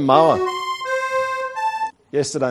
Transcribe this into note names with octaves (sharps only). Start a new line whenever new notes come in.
F#4
C6
C5
A5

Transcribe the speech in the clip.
mower yesterday